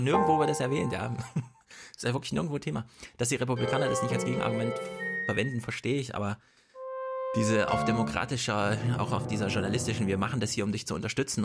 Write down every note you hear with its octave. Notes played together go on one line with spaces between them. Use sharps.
A#4 G5 A5 C6
B2 C4 G#4 A4 G6
D#3 G4 C#6
F#3 A4 A#4 E5 C#7
D3 G3 C4
A#6
C5
D2 F5 C#6
F#1 D#2 B2 D3 D#3 F3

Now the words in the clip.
nirgendwo wird das erwähnt, ja. ist ja wirklich nirgendwo Thema. Dass die Republikaner das nicht als Gegenargument verwenden, verstehe ich, aber diese auf demokratischer, auch auf dieser journalistischen, wir machen das hier, um dich zu unterstützen